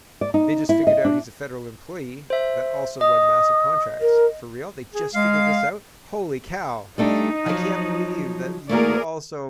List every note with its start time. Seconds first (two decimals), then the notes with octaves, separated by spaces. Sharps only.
0.21 D5
0.34 D#4
0.69 E4
0.87 D#5
1.05 D4
2.30 C5 E5
3.01 D#5 D#6
4.01 A#4
4.94 G#4
5.14 G#3 F5
6.98 G3 A3 D4 D#4
7.46 F3 F#3
8.69 A3 A#3 F#4 G#4 A#4 D5